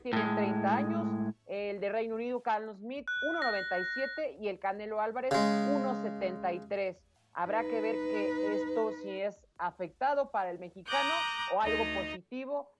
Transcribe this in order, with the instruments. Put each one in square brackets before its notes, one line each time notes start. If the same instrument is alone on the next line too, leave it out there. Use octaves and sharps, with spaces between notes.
[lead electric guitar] A2 G#3
[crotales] F#6
A#6
[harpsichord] C#3 G#3
[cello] D#4 B4
[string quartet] A#5 D6 D#6 F#6 G6
D2 D#4 D#5